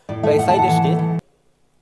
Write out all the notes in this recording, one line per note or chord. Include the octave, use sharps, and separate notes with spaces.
A2 D5
A3 E5
A2 F#5
A5
A2
F#5
E3
A3
E3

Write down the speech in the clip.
beiseite steht